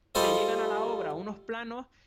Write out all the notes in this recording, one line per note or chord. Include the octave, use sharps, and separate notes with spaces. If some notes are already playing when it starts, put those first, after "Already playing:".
G3 F4 G#4 A4 C5 D#5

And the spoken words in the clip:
te llegan a la obra unos planos